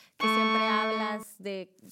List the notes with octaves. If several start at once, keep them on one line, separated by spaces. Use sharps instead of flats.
A3 C#6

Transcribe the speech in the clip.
que siempre hablas de